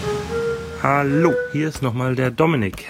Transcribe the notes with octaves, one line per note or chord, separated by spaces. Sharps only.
G#4
A#4
B4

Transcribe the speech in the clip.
Hallo, hier ist nochmal der Dominik.